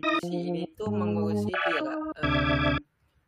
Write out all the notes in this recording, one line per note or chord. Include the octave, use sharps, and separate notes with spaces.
D#4 E4 D#5 D#6 A#6
F3
G#2 G#3
D5 E5 F#5 G#5
D#4
D2 C3 D4 E5 D6 G#6